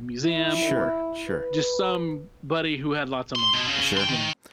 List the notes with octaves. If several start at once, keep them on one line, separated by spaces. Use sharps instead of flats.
E4
B4
C6
B2
C#3
G5 C6
D#3